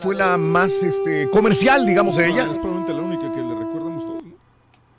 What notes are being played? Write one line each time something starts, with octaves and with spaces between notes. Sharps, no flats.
G4
F4
E4
E4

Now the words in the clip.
Fue la más este, comercial, digamos, de ella. Es probablemente la única que le recuerdamos todos, ¿no?